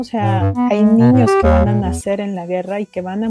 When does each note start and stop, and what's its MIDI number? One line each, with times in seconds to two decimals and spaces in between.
0.20 0.36 45
0.40 0.49 43
0.55 0.70 59
0.71 0.94 56
0.99 1.09 47
1.12 1.25 45
1.27 1.41 67
1.42 1.64 39
1.65 1.80 46
1.82 1.96 40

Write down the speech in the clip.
O sea, hay niños que van a nacer en la guerra y que van a